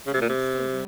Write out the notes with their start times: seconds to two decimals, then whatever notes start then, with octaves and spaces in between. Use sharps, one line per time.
0.07 C#3
0.14 C3
0.21 A#2
0.29 C3